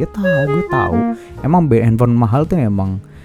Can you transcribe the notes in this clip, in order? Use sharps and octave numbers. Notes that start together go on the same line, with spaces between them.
C#5
G#4
F4
A#3